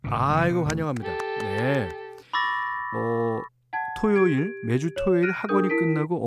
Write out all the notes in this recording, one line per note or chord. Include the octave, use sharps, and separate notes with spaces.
G#1 C#3
F#1 B2
B2
D1 D2
G4 A4
B5 C#6 D6 E6 A6 A#6
F#5 A5 G#6
G4 G#6 D7
C#5 E7
F6 F#6 A#6 D7 D#7
D4 G#4 A#4 D#6 G6
E4 A#4 B6 D7